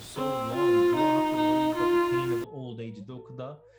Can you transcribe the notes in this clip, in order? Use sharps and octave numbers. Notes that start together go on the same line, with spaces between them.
C4
F4
D#4
D#4
F4